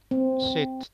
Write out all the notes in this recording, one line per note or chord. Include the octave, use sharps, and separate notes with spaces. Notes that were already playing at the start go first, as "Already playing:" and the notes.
C4